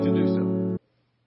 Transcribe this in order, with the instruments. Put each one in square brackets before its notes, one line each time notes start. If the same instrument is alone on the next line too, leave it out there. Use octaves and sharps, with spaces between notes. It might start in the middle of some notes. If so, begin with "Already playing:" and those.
Already playing: [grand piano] A2 F#3 A3 C#4